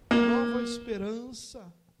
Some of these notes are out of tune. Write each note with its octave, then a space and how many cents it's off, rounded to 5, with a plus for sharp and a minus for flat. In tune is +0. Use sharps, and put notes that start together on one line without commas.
A#3 +20